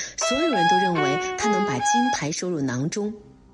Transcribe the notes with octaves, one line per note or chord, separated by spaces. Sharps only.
E5
G#5
F#4
G#4
G#5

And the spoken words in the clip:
所有人都认为她能把金牌收入囊中。